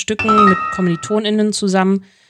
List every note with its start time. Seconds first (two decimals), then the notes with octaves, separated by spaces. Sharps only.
0.19 E7
0.28 E6
0.38 D#6
0.47 A#6